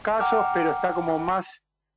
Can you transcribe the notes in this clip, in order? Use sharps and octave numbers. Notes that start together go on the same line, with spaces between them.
F#5 G5 A#5 D6 F6